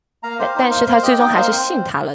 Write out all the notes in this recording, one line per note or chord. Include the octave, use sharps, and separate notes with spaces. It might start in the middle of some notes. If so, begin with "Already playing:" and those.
A#3 F5 A#5
G4 C5 F5
D#4 C5
A#3 C5 F5
A#3 C5 F5
G4 D#5 G5
D#4 D#5 G5
A#3 C5 F5
C4 C5
C4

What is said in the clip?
但但是他最终还是信他了。